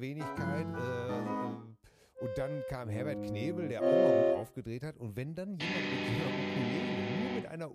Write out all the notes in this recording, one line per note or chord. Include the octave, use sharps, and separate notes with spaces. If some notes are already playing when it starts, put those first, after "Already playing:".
C#3 B3 E5 G5
G2 E3 F3 A3 B4 C6
G4 B4
G#2 D4 D#5 A5
B3 C4 D#5
C5
G#2
C3 C4 F4 C#5 D#5
G2 B2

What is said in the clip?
Wenigkeit, äh, und dann kam Herbert Knebel, der auch mal gut aufgedreht hat, und wenn dann jemand mit so einer Ukulele, nur mit einer